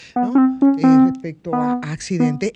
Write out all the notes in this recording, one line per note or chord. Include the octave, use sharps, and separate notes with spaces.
B3
C#4
C4
C#4
C4
B3
B3